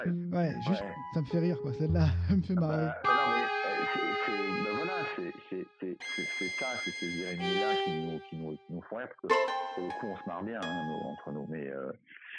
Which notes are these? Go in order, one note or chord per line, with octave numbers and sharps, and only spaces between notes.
F3
G#5
B5
G#4
F2
G#4 G5 D6 D#6 G6
G#6 C7
G4 G5
A4 C5 E5 B5
G5
G#5
G#5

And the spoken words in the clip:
Ouais, juste, ça me fait rire, quoi. Celle-là, me fait marrer. Bah, non, mais euh, c'est, ben voilà, c'est, ça, c'est ces irénies-là qui nous, qui, nous, qui nous font rire, parce que pour le coup, on se marre bien hein, entre nous. Mais, euh,